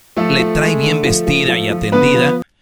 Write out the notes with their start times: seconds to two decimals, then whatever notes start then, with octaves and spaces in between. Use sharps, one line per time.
0.17 F3 A3 A4
0.39 F3
0.60 G#3
0.82 D3
1.05 F3
1.27 F3
1.48 F3
1.70 F3
1.92 D3 B3 B4
2.14 F3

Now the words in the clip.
le trae bien vestida y atendida,